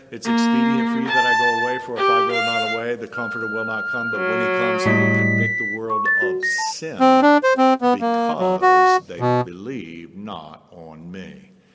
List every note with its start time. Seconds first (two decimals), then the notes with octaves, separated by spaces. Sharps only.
0.25 A#3
1.07 A5
1.96 G4
2.31 F5
3.14 F6
4.16 F#3
4.86 A2 G3 D#5 B6
5.90 C#6
6.06 A6
6.22 F#4
6.43 A#6
6.58 A5
7.00 C4
7.22 D4
7.43 C5
7.58 C4
7.81 B3
8.01 A#3
8.39 F#3
8.62 F#4
9.20 B2